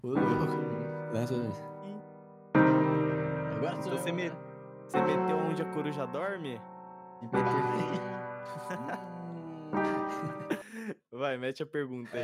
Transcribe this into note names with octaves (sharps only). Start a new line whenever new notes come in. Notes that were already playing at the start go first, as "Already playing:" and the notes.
D#3 G3 B3 F#4
C3 D#3 G3 C4 D#4
F#3 A3 C4 F#4
B2 G3 B3 F#4
G3 D#4 G4